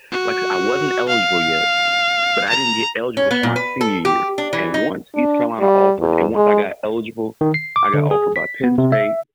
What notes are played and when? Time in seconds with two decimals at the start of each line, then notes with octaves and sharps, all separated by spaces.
0.12 F#4
1.08 F5
2.49 A#5
3.17 C#4
3.31 B3
3.43 A#2
3.56 B4
3.81 A4
4.05 G4
4.38 D4
4.53 E3
4.74 D#4
5.14 D4
5.60 G3
6.00 E2
6.36 G#3
7.41 D#3
7.54 C7
7.76 D6
7.94 D3
8.11 G#4
8.36 B6
8.64 B3
8.78 C3
8.92 E5